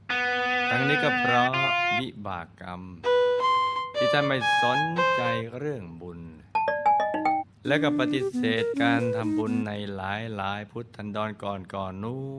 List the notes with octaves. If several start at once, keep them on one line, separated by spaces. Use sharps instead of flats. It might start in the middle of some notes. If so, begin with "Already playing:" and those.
B3
F4
B4
C6
D5
G#5
C5
A5
D5
G#5
D#5
D#4
G5
D4
G4
B3
A#4
C#4
B4
D#4
B3